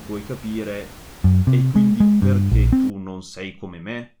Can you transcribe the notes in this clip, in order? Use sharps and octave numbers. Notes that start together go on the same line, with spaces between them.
F#2
C3
G#3
G#3
G2
A#1
C4